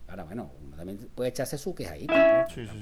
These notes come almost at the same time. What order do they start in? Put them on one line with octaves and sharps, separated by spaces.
E4 E5 C#4